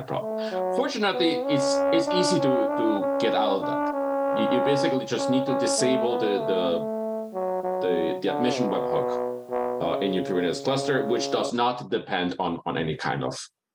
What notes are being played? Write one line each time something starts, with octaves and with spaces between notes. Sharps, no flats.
A3
F#3
B3
C#4
D4
C#4
D4
C#4
D4
C#4
C#4
C#4
A3
B3
A3
A3
F#3
F#3
D3
B2
B2
C#3
C#3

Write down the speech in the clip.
of problem. Fortunately, it's it's easy to to get out of that you, you basically just need to disable the the the, the admission webhook uh, in your Kubernetes cluster, which does not depend on on any kind of